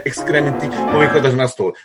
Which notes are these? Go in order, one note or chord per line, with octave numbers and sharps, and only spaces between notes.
C#3 D#4 F4
D3 C4 D4 E4 F4 G4
E2 A#2 B3
B2 A3 C4 G#5
A1 E2 A#2 C#4 D5
E6 G6 G#6 C7 D7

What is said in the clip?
exkrementy povykladaš na stôl.